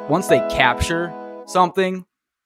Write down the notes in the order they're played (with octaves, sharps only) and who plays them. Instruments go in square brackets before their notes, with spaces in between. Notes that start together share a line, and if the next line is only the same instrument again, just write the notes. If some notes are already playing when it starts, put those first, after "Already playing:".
Already playing: [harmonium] G#3 B3 E4 B4
[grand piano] E5
[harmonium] G#3 C#4 E4